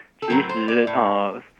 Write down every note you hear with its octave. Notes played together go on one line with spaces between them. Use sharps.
A4
A2 F#3 C4 A#4
C5
D5
A2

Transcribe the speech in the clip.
其实呃，